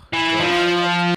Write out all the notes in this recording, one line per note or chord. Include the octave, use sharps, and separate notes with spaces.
E3
F3